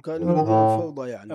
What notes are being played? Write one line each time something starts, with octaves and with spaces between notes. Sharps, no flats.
F2
F3
D#3
A2